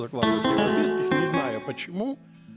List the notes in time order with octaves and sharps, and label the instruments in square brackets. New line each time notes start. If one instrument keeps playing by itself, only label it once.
[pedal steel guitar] A3 [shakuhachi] E4
[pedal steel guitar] C4 [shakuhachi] E4
[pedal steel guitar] G#3
[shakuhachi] G#4
[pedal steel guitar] A3 [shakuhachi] F#4
[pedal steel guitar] C4
C#4